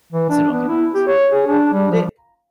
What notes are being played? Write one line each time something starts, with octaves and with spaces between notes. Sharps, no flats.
E3
D4
B3
E4
G4
C#5
G#4
D4
G3
F3